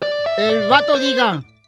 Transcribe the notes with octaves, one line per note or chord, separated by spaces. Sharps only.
D5
E5
D5
D5
C5